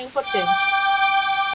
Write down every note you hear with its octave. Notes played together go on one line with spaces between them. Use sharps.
G5 D6